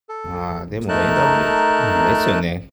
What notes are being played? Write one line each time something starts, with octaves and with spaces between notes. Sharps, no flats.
A4
A3 D#4 A#4 A5 F#6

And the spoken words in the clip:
まあでもちょっと AWS、うん。あれですよね。